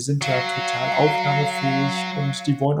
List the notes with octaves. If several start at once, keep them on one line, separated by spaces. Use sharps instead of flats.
F#3 F5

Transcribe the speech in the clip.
sind ja total aufnahmefähig und die wollen